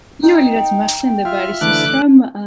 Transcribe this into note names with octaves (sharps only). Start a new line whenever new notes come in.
D#4 G5
F4 E5 F6
D3 E3 A3 D6 F#6